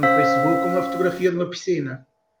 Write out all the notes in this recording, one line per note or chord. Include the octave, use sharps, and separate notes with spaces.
C#4 C5 F5 E6 B6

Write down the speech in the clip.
no Facebook uma fotografia de uma piscina.